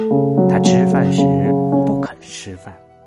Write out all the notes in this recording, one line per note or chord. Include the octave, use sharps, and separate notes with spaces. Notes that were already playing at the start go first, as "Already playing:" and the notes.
Already playing: A3
C#3
F#3
F#3
C#3
C#3
C#3
C#4